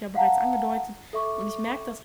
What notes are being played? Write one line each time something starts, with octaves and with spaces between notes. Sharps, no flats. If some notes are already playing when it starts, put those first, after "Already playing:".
F5 F#5 A5 A#5
A4 E5 C#6 D6